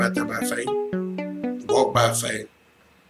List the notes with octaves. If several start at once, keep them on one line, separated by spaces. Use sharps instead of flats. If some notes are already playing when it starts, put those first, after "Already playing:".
Already playing: F#3
D4
B3
G#4
F#3
D4
B3
G#4
A#2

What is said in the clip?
out there by faith, walk by faith,